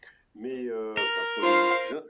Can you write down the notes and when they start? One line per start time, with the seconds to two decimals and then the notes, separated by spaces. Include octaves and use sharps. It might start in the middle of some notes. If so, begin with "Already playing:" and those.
0.97 A#4
1.43 F4 C5 F5